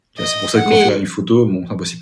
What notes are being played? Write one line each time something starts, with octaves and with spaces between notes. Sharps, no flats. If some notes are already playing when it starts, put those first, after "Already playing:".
D#5
F#5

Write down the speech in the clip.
C'est pour ça que quand tu as une photo, bon, c'est impossible.